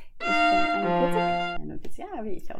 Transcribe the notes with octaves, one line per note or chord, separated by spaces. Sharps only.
D#4 F5
F3
F5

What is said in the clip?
Ich bin 41. 41, ja, wie ich auch.